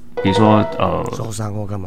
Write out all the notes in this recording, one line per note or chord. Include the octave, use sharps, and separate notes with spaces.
B4
A#5
B4
E5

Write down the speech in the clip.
比如说呃受伤或干嘛。